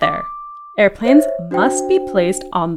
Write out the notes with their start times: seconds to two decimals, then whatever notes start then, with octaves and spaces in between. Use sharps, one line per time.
0.02 D6
1.05 C5 C#5 E5
1.51 D4 F#4 C5 G5